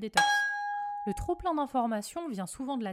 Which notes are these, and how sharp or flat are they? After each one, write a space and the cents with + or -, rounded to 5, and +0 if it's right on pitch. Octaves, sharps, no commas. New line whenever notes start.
G#5 -20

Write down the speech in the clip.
detox. Le trop-plein d'informations vient souvent de la